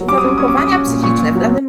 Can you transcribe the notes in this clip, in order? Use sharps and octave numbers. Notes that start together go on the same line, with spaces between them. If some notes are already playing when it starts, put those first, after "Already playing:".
Already playing: F#3
G3 D6
D#6
C#4 D6
C#4 D#6
D6
C#4 D#6
C#4 D6
A#2
A#2 C#6
A#2
F#3